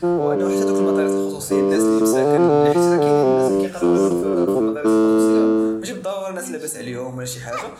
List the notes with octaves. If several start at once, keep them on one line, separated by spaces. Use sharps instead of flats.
F3
D3
G2
G2
A2
A2
C3
D3
F3
D3
F3
D3
C3
G2
F2
G2
F2
G2
F2
G2
C3
A2
A2